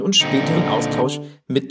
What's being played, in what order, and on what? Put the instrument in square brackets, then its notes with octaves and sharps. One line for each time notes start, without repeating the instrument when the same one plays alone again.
[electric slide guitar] A#2 C4 D#4 [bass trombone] D3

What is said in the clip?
und späteren Austausch mit